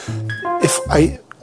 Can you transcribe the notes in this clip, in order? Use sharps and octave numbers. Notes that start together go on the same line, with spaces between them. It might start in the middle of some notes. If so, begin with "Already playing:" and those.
A2
G#6
F4
C5
C#2